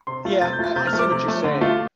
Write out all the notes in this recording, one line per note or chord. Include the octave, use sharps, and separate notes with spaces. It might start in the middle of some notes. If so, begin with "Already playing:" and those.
C3 C6
A3 F4
C3 A6
G6
A3 F4 A6
C3 G6
F6
F3 A3
D6
C3
F3 A3
D3
A3 F4